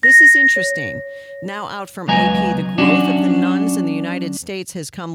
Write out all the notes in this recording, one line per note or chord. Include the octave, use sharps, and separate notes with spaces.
A#6
C#5
C#2 F#3 B3 D#5 G#5 A#5
F#3 C#4 D4 F#4